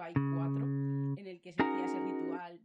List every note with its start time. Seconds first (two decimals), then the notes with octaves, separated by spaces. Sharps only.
0.16 C#3
1.59 C#4 D#4 F#4 G#4 A#4 A#5